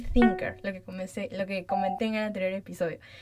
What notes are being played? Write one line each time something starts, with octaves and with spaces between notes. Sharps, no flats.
F#4
F#5 G5